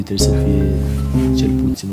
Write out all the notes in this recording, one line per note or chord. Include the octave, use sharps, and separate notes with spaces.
C#2 C#3 G#3 C4
C3